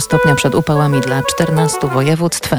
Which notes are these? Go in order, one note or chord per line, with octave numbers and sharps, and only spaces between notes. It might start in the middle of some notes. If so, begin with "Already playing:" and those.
B4
C#5
B4
B4
C#5
B4
A4
F#4
F4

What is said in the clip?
stopnia przed upałami dla 14 województw.